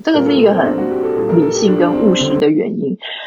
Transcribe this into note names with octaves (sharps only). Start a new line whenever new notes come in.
A#2 G3 A#4
A4
A4
C4
D4
F#4
G4
A4
A#2 G3 A4
A#4
A4
G4
D4
D4
C4
C4
D3 G3 C4